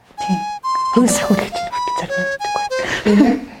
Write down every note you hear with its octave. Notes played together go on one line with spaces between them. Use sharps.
G#5
C6
D5
F5
B5
C#5
G#5
C5